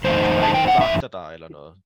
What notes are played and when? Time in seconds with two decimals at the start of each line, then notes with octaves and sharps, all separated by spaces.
0.04 F#2 E3 A3 C4 D#4 C5
0.43 A5
0.54 G5
0.68 F#5
0.81 E5